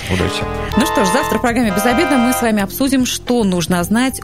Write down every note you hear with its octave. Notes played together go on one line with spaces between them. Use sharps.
D3 G#3
E3 A4 D#5 A5 A#5 C6
E4 C5 D#5 F5 G5